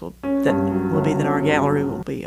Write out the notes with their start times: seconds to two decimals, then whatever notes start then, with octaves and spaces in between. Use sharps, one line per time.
0.23 C#4
0.48 G2
0.71 F#3
0.94 G1
1.18 C#4
1.41 G2
1.65 F#3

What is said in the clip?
will that will be that our gallery will be